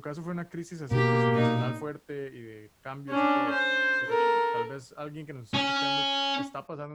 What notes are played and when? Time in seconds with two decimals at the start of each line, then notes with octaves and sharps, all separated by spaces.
0.91 B2 A#3 G4
1.33 A#2 D#4
3.09 C#4 D4
3.51 C5
4.07 A4 A#4
5.54 C#4